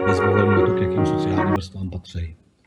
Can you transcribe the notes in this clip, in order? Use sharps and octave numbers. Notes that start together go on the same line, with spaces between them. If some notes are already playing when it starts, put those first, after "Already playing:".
Already playing: C#4 F#4 A#4
G#4
F#3
D#3
F#3 D#4 F#4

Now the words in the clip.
Bez ohledu na to, k jakým sociálním vrstvám patří.